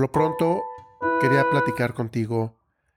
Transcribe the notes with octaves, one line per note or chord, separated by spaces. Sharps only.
B4 A5 B5
E4 B4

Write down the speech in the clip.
lo pronto, quería platicar contigo